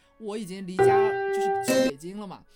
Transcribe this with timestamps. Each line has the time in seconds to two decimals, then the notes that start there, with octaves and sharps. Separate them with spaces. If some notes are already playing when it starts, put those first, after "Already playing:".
0.79 G4
1.68 C4 C5